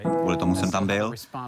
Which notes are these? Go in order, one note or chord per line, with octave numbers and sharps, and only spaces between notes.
E3 B4
F#2